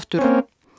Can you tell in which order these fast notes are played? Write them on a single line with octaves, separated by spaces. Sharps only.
C#4 C4 A#3